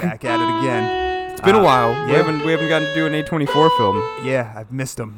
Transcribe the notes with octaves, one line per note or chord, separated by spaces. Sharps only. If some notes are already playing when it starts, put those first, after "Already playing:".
E4
F#4
G#4
A4
C#5
B4
A4